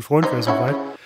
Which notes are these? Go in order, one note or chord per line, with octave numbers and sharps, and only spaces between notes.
G3 D#4 C5
C#4 E4 F#4
C#3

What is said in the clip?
Freund wäre soweit.